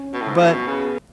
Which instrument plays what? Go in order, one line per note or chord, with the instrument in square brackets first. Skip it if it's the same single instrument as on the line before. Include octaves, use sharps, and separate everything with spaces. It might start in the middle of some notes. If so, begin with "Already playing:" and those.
Already playing: [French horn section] C#4
[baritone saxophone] B2
A2
G#2
A2
[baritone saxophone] B2 [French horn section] B3
[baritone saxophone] C#3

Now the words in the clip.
but